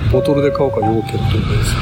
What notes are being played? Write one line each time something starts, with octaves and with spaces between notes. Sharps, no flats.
C#5
G5